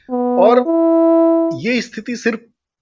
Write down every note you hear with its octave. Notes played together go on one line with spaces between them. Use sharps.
B3
E4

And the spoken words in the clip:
और ये स्थिति सिर्फ़